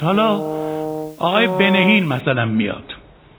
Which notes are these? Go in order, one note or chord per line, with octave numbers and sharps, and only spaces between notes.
D#3
F#3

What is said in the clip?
حالا آقای بنهین مثلا میاد.